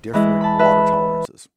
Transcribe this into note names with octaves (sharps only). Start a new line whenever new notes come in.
E3 G#3 E4
A5 B5
B4 E5